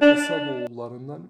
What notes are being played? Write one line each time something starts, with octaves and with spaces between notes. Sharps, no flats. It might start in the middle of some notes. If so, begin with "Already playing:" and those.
D4